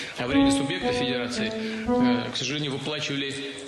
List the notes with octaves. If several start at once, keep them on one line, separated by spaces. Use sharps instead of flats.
C#4
B3
A3
B3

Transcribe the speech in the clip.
А в ряде субъектов Федерации, э, к сожалению, выплачивали